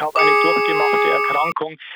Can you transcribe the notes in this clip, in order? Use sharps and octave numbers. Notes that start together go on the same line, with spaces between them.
G#4 D6 D#6 C#7